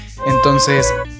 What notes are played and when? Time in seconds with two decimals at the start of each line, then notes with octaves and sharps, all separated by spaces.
0.20 C5
0.65 B4 C#5